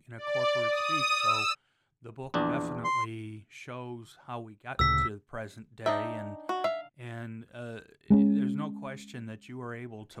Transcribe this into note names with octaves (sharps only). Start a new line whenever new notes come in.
D5
D#6
E6
A#1 E2 D4
C6
D2 A#2 C#3 E6 B6
D4 D#4 E5 G5
F#4
E5 F5
G#3 A#3 C#4